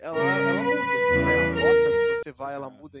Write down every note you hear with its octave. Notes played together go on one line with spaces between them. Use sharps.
C#3 G3 C#4 A#4
B4
E2 C#3 E3 G3
A#4